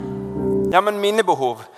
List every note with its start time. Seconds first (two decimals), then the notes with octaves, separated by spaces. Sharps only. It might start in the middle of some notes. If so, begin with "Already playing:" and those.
Already playing: D2 C3 G3
0.35 D2 C3 G3